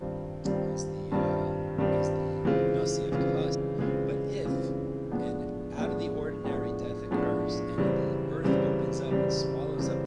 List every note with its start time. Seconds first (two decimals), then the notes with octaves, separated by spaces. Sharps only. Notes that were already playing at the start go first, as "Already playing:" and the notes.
Already playing: G2 D#3 G3 C4 F4
0.45 G2 D#3 G3 C4 F4
1.12 G2 D#3 G3 C4 F4
1.78 G2 D#3 G3 C4 F4
2.45 C#3 E3 G#3 C4 F4
3.12 C#3 E3 G#3 C4 F4
3.79 C#3 E3 G#3 C4 F4
4.45 C#3 E3 G#3 C4 F4
5.11 A2 F3 G#3 B3 D4
5.78 A2 F3 G#3 B3 D4
6.44 A2 F3 G#3 B3 D4
7.11 A2 F3 G#3 B3 D4
7.77 F#2 C#3 E3 G3 C4
8.44 F#2 C#3 E3 G3 C4
9.10 F#2 C#3 E3 G3 C4
9.77 F#2 C#3 E3 G3 C4